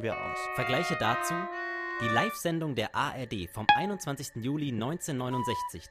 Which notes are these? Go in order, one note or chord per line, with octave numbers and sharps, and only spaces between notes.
F#4 D#5
F5
D#4 F4 E5
F#4
D5 D6
G#5
B5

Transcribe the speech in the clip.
wir aus. Vergleiche dazu die Live-Sendung der ARD vom 21. Juli 1969,